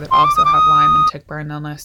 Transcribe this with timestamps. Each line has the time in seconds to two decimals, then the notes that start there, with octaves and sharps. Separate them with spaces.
0.11 C6
0.24 D6
0.36 D#6
0.45 D6
0.54 D#6